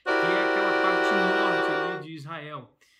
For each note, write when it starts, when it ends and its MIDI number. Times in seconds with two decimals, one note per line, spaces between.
0.07 2.00 64
0.07 2.00 66
0.07 2.00 67
0.07 2.00 70
0.07 2.00 72
0.07 2.00 74